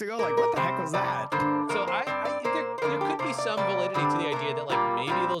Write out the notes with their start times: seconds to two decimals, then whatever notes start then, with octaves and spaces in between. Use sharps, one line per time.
0.19 A#2 A#3 A#4
0.37 A#4
0.56 C3 G3 C4 C5
0.94 F2 C3 G3 D5
1.32 G2 D3 A#3 C5
1.69 F2 F3 A#3 A#4
1.87 C5
2.07 G2 F3 C4 D5
2.25 D5
2.44 A#2 A#3 C5
2.78 C5
2.82 F2 D3 A#3 A#4
3.01 G4
3.19 C3 A#3 C5
3.38 D5
3.57 C3 G3 A#3 D5
3.94 G2 D3 G3 C4
4.32 C3 A#3 A#4
4.69 A#2 G3 A#3 F4
5.07 A#2 G3 C4 F4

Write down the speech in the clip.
ago. Like, what the heck was that? So I, I there there could be some validity to the idea that like maybe they'll